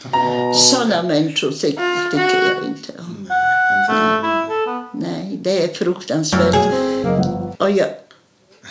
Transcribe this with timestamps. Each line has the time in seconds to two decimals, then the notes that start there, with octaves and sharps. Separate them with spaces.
0.13 B2 A#5
1.79 F4
2.16 F#4
3.31 F#5
3.89 A3
4.23 E4
4.49 A4
4.67 B3
6.32 G1 F#2 E6
6.53 F#3 G#4
6.72 C4
7.04 F#1 A#3 D#5
7.17 G1 F3 F#5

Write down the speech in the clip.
Såna människor ty tycker jag inte om. Nej, inte en... Nej, det är fruktansvärt. Och jag,